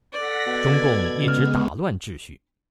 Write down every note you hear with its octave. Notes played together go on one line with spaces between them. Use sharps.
A4 D5 F#5 A#6 B6
B2 G#6
C#3 G#3 B3 F6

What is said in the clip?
中共一直打乱秩序。